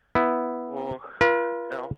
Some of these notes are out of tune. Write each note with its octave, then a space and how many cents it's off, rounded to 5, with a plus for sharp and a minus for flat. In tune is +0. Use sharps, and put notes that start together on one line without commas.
B3 +0 E4 +0
F4 -25 B4 -45